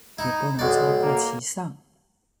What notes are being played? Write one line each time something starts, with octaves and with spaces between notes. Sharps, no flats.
D#4 E4
B1 G#3 D5
A#3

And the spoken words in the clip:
也不能超过其上。